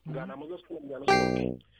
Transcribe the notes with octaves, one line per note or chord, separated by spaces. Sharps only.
B1 G4 G5 C7